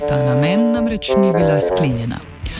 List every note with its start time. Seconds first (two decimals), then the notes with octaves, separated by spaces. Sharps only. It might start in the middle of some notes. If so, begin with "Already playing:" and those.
Already playing: D3
1.09 C3
1.34 G#2
1.39 G2
1.62 F2
1.70 F#2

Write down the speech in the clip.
ta namen namreč ni bila sklenjena.